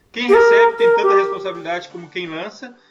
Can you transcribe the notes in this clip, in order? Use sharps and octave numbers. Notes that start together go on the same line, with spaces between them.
G4
A#4
A#4
G4